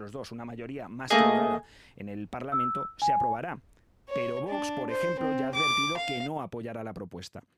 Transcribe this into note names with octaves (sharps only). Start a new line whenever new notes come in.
A3 A#3 G#4 D#5
E6
G#5
C#5
D4
C5
C4
D6
F5